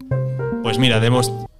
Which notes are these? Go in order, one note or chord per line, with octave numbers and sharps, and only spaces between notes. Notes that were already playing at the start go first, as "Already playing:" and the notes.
Already playing: C4
C3 C5
A#4
A#3
G4
A#2 A4
G4